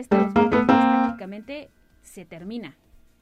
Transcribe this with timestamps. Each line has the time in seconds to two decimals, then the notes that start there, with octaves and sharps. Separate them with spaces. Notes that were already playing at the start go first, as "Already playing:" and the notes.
0.11 G3 A3
0.36 G#3 A#3
0.52 A3 B3
0.69 A#3 C4